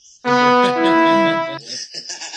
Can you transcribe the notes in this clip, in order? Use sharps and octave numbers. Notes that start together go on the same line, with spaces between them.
B3
E4